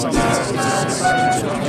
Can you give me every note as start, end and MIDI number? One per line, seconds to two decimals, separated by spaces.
0.15 0.42 58
0.15 0.42 61
0.15 0.42 62
0.15 0.42 65
0.57 0.90 66
0.57 0.90 69
0.57 0.90 73
0.57 0.90 79
1.03 1.34 78